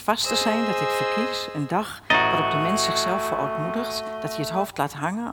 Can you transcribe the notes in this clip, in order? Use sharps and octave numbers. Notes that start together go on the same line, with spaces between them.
G#4 C5 D#5 G#5 E6
A1 A3 F#4 D#5 A#5 A6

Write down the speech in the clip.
vaste zijn dat ik verkies, een dag waarop de mens zichzelf verootmoedigt, dat hij het hoofd laat hangen